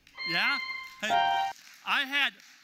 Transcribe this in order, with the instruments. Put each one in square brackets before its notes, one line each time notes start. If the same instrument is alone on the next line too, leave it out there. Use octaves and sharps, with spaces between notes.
[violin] C6 C7
[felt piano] F5 [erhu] G5 [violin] A#5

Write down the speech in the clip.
Yeah. Hey, I had